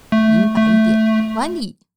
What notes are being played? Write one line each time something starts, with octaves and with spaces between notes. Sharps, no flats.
A3
A3